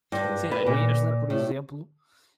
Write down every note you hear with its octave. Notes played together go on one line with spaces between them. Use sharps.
G2
B4
A#2
A2